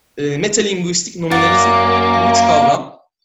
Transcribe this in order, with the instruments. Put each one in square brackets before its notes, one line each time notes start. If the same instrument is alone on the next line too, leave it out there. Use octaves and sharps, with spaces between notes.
[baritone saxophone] F#2 [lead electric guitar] A#3 [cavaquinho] D5 F#5
[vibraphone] F5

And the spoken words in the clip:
e, metalinguistik nominalizm bu üç kavram